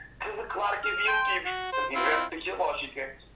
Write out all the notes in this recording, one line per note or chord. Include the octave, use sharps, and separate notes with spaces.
F6
G5 C6
F#4
C5
C4 E4 F4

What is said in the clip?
que declare que havia motivos. Portanto, inverte aqui a lógica.